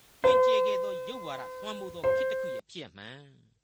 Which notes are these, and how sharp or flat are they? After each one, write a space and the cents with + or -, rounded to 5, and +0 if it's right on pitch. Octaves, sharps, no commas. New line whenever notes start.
C5 -40
C5 +0